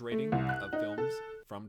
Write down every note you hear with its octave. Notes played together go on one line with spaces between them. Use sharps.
A3
C2
F#6
D#4
A4